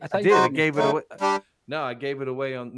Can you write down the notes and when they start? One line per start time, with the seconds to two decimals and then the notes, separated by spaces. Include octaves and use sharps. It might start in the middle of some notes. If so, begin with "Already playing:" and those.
0.30 D#4 F#4 C5
0.75 F#3 A3 D#4
1.20 G3 D4 G4